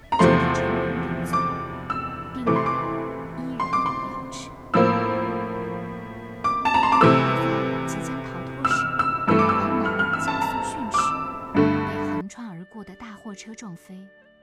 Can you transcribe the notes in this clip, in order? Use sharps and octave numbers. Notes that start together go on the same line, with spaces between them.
A#5
E2 C3 F3 A3 C6
D6
E6
C3 E3 A3 D6
C6
D6
C6
D6
C6
A2 F3 A#3 E6
D6
A5
A#5
C6
D6
C3 E3 A3 E6
E6
F6
E6
G2 E3 A3 E6
D6
E6
F6
F6
E6
A5
A#5
D6
E6
G2 D3 A3